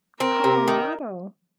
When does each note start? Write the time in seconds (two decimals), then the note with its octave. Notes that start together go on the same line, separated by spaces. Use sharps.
0.20 C4 A#4
0.44 C3
0.68 D#3